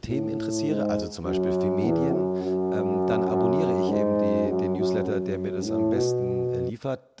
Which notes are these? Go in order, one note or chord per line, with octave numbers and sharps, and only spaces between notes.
A2
G#2
F#2
E2
F#2
F#2
F#2
G#2
F#2
F#2
F#2
A2
B2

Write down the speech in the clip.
Themen interessiere, also zum Beispiel für Medien, ähm, dann abonniere ich eben die, den Newsletter, der mir das am besten äh, liefert,